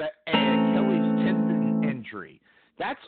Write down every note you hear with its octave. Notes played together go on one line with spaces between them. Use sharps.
E3 A3 C4 C#4 A#5